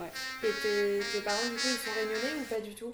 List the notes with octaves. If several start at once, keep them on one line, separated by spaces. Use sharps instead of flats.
C4
C#4
A#3
C4
C#4
C4
A#3